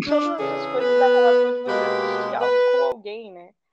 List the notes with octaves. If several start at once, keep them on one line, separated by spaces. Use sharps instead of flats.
D4
C#3 E3 G#4 A4
B3 B4
B2 G#3 A#3 G4 B4
B4